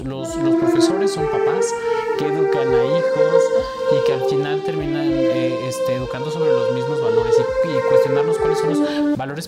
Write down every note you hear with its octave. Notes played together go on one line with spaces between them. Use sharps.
E4
F4
G4
A4
A#4
A4
G4
A#4
C5
A#4
C5
A#4
G4
E4
C5
C5
A#4
C5
A#4
A4
C5
A#4
A4
G4
D4